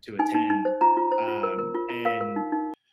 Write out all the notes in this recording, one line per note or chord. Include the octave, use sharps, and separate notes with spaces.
D#4 G#5
D#4
D#4
C5
F4 A#5
F4
C5
F4
A#4
A#4
F4
F4
A#4 F5
A#4
D#4
D#4